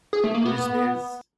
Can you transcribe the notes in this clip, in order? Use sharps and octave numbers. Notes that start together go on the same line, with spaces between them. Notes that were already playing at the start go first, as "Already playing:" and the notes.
G#4
A3
A#3
B3